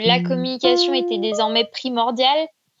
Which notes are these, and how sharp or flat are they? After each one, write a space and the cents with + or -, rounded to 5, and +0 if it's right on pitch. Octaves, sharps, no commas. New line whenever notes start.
F3 +10
F4 +5
D#5 -25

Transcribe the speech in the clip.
la communication était désormais primordiale